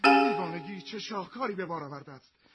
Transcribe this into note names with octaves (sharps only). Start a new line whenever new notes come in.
C#4 G4 G#4 F5 G#5